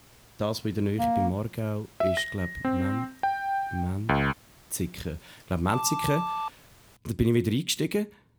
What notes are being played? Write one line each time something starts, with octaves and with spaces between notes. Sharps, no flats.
A#3
E5
A#6
C4
G5
C#2
A5 D6